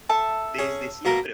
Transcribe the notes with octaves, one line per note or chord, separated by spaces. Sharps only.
A4 E5 A5
C#4 G#4
B2 A#3 A#4